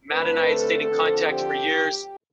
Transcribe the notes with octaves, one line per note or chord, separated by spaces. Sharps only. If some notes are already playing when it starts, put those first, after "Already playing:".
D3 A3 C4 B4
A4
D3 F3 C4
G4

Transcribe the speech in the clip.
Matt and I had stayed in contact for years.